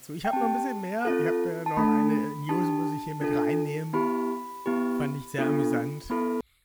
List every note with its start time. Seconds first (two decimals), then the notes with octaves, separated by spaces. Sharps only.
0.25 G5
0.33 C4 G4 A5
1.05 C4 F4 A4
1.66 A5
1.77 A3 D4 A4 B5
2.49 D4 G4 A5
3.21 D4 F4 A4
3.93 B3 E4 G4 B5
4.66 B3 E4 G4
5.38 B3 D4 F4 A4
6.10 B3 E4 A4 B5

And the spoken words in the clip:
zu. Ich habe noch ein bisschen mehr. Ich habe äh, noch eine News, muss ich hier mit reinnehmen. Fand ich sehr amüsant.